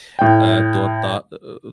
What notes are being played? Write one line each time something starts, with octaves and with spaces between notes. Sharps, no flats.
A2 G5